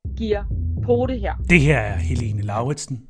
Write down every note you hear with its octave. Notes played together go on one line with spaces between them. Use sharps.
C2
A1
E2
G#2
B1
B1
E2
G#2